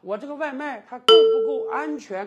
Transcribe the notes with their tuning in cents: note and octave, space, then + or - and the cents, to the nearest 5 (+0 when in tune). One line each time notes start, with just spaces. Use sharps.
A4 +25